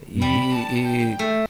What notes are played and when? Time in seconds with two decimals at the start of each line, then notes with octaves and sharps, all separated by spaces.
0.21 G3 B5
0.54 A5
0.87 G5
1.19 A3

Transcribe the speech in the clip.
E, uhum. e